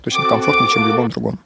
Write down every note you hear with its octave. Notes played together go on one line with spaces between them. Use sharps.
C4 F#4 A4 D6
D6
A#3 F#4 A4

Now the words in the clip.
точно комфортнее, чем в любом другом.